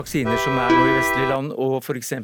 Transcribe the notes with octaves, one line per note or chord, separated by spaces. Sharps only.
G4 B4 E5
E4